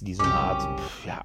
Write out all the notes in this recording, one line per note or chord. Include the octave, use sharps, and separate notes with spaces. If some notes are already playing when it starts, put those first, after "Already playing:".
F#1 C2 F#2 C#4 G4 D6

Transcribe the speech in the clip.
die so eine Art ja,